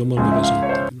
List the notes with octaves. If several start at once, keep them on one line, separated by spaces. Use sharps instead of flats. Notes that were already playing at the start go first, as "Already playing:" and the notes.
C#2 C#3 F3 G#3 G#5
E5
F5
C#5
C5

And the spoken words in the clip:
on maailman resauttavin